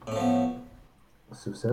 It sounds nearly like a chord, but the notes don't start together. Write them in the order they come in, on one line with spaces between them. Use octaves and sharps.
A2 C#4 F3 B3